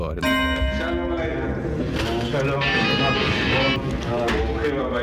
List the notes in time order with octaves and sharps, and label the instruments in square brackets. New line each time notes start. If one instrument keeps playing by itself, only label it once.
[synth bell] C4 D#5 A#5 A#6 C7 F#7
[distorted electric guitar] G3
G#4
G#4
C3
G#2
A2
E4